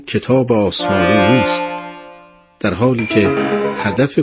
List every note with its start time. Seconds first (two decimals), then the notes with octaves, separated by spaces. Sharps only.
0.80 F3 D4
2.99 D7
3.11 E4
3.24 C#3
3.37 C#2
3.52 G#3
3.64 B4
3.79 A5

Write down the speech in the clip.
کتاب آسمانی نیست در حالی که هدف